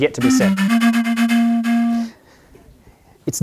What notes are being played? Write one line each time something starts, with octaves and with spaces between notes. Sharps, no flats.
C4
G3
G3
A#3
A#3
A#3
A#3
A#3
A#3
A#3